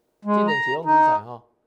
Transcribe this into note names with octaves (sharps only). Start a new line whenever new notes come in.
G#3
A#5
D#4